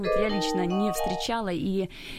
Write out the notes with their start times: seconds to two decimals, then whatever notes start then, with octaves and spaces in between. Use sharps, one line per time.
0.04 G#4 A4 B4 C5 D#5 D6
0.29 D#4 A#4 G5 A5
0.70 D#5 F#5 C#6 D#6
0.95 A#4 D#5 F5 F#5 G#5 A5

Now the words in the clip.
Вот я лично не встречала, и